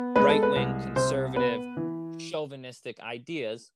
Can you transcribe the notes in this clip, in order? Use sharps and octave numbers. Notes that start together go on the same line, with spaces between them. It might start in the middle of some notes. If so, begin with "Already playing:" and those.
Already playing: B3
G#3 B4
A4
B4
C2
C3 C5
B3 B4
E3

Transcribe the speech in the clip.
right wing conservative chauvinistic ideas.